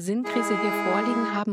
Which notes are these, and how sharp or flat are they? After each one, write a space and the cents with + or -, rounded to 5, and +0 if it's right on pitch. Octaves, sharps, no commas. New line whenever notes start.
G#3 -30 E4 +0 G#4 +5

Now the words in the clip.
Sinnkrise hier vorliegen haben,